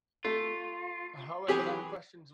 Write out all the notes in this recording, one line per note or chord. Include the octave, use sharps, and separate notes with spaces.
A3 F4
E3 F#3 G4 G#4 G#5